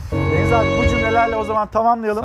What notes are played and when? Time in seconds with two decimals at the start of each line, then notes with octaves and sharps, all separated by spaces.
0.12 F#1 C#5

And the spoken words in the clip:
Deniz abi bu cümlelerle o zaman tamamlayalım.